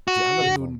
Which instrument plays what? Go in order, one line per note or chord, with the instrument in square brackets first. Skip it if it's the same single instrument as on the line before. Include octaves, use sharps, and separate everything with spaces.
[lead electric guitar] F#4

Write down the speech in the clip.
Sie Wenn du underperformen.